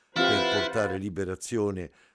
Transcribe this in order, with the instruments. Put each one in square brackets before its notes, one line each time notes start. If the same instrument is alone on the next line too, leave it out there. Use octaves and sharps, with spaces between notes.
[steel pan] E3 C4 G4 [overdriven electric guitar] E4 [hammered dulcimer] F4 [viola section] B4 C5 F#5